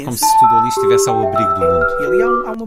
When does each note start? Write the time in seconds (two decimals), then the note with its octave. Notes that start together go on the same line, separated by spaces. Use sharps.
0.23 A5
0.44 E6
0.77 G4
1.08 G5
1.23 E5
1.36 E6
1.61 B4
1.81 F6
2.06 F#4
2.27 D6